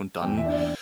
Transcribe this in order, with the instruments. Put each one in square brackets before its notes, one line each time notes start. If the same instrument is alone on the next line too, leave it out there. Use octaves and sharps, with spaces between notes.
[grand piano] E2 [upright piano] G5
[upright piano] E5
[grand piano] D4
[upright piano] D5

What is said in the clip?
Und dann